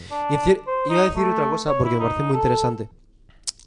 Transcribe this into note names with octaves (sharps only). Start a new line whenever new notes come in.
D4
C5
D#4
A3
C#5
E4
D#4
A4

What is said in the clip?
Y en cier- iba a decir otra cosa porque me parece muy interesante.